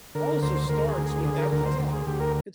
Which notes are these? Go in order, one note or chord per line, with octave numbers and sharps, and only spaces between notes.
D3 A#4
D2 C5
D2 A#4
G#4
D2
G#4
D3 G#4
A#4
D2 A#4
C5
D2
G#4
D2 G4
A#4